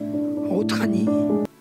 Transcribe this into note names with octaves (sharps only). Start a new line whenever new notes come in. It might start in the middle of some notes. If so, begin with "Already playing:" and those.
Already playing: A2 D4
D4
D4
A2
A2
D4
G#3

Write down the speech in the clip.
어떡하니?